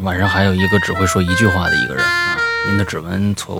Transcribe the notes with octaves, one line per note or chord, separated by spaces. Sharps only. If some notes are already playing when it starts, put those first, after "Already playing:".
A5
A#5
E5
C5
G5
F4
A#4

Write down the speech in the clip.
晚上还有一个只会说一句话的一个人啊，您的指纹错误。